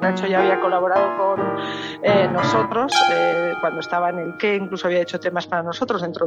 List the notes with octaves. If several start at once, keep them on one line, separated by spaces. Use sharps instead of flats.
F#3
F4 F#4 G#4 A#4 F5 G5
F4 D5 E5 G#5 A#5 C6
A2 D#3 G4 A#4 D5
D2 A#2 F#3 G#3
C#2 A2 D4 F5 B5 D6
G5 G#5 F6 D7 G7